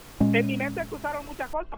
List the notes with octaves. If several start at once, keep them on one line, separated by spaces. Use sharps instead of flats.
A#2 G#3 C#4